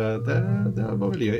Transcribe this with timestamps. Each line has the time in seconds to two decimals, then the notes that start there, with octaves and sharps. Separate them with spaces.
0.16 A#2
0.27 B2
0.38 E3
0.49 G#2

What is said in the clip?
det, det var veldig gøy.